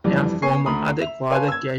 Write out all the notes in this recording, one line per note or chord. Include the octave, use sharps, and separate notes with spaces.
G1 F2 E3 G3 D5
B3 G#5 C#6 C7
D2 A3 A#5 B5 D#6
E5 F7
B4 C#5 F5 G#5 A5 C6
E6 G#6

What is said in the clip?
é a forma adequada que a